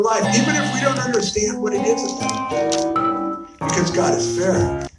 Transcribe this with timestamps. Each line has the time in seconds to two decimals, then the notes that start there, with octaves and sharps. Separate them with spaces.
0.24 C2 G#3 G5 A6
1.43 B3
1.75 C4 C#4
2.20 C4 D#5 G5
2.51 D#2 G#2 D#4 E4 F#4 A#4 D5
2.96 G3 B3 C#4 D4 E6
3.61 A1 A#5 C#6
3.91 A#2
4.50 C#2 F4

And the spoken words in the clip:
life, even if we don't understand what it is at that point. Because God is fair